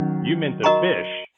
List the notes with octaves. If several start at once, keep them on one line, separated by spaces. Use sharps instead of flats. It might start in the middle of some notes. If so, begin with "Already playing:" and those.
Already playing: D#3 F#3 C#4
F#4 A#4 D#5 A#5 C#6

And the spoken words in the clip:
you meant the fish.